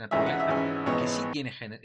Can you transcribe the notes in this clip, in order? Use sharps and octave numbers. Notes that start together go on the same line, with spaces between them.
G#1 G#2 E3 C#4 E5
F#5
E5
G#1 G#2 E3 C#4
G#1 G#2 E3 B3 C#5